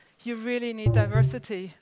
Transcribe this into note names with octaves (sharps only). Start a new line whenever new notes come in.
A#2
A2
C3